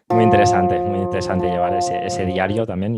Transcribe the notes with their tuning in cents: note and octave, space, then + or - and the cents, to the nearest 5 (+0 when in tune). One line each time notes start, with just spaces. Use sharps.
F3 +30
F3 +15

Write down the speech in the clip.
Muy interesante, muy interesante llevar ese, diario también.